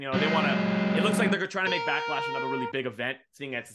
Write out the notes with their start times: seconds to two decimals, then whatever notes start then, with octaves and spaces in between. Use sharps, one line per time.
0.14 F#3 G#3
1.67 A#4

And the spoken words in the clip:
You know, they want to. It looks like they're trying to make backlash another really big event, seeing as it's